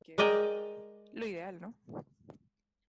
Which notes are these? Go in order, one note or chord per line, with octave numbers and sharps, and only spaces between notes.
G#3 A#4 D5 D#5 G5 A#5